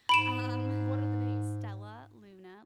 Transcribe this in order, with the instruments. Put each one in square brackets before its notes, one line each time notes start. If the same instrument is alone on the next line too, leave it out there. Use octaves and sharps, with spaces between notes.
[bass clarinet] G#2 [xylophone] B5 D7 E7